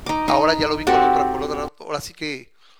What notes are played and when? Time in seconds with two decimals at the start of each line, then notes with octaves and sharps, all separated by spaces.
0.06 D#4 D6
0.28 D#4
0.87 C4 F#4 G4 A4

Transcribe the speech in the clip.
ahora ya lo vi con otra, con ahora sí que